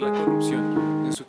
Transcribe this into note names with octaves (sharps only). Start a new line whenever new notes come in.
G#3 G#4
D#3
G#3
D#3